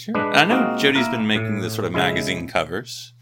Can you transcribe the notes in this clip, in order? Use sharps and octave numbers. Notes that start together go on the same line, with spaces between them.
G#3 D4 B4
G#3 A#3 C4 D#4 F4 F#4
A#3 E4 A#4
A2
C#3 G#3 E4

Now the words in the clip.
Sure. I know Jodie's been making the sort of magazine covers.